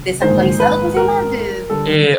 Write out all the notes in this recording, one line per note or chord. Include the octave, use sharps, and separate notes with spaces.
A#1 G#2 D#3 G#3 C5
B4
A#4
D3 G3 A4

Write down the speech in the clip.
desactualizado, ¿cómo se llama? De- Eh,